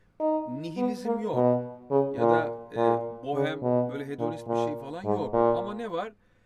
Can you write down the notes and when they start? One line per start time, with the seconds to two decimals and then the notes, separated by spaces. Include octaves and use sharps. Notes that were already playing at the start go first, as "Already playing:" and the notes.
0.20 D#4
0.77 B3
1.05 A#3
1.34 B2
1.91 C#3
2.19 A#2
2.76 A#2
3.34 C#3
3.62 B2
4.19 A#2
4.48 A#2
5.04 G#2
5.33 A#2